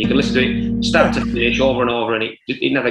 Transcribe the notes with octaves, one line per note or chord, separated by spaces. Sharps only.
A#1 A2 G3 A#3